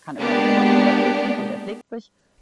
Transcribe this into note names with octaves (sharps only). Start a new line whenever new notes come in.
G#3 A#3 B3 D4 G4